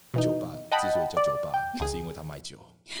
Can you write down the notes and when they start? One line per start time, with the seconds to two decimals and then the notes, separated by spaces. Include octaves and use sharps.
0.14 B2 E3 D#4
0.72 D#5 F#5 G5 A5 B5
1.17 D5
1.54 G5
1.80 C#2 G#4